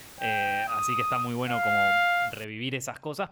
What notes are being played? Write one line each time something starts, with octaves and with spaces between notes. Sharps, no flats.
G5
D#6
F5